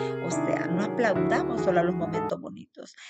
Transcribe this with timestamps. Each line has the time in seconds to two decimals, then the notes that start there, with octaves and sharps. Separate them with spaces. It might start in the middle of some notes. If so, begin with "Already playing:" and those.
Already playing: C3 G#4 A#4
0.31 D#3 D4 E4
0.73 F#3
1.15 D2 E4 F#4
1.57 E3 F#4 G#4
2.00 G#2
2.14 A4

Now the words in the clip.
O sea, no aplaudamos solo a los momentos bonitos.